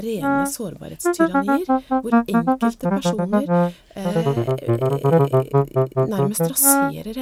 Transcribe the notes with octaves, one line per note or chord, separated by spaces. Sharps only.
C#4
F4
E4
C#4
C#4
C4
C4
A#3
A#3
C4
A#3
F3
G3
F3
F3
G#3
F3
F3
E3
C#3
A#2
C3
A#2
C3
C#3
C#3
E3
C#3
C3
C#3
C3
C3
C#3
E3
C#4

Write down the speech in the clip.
rene sårbarhetstyrannier, hvor enkelte personer eh, nærmest raserer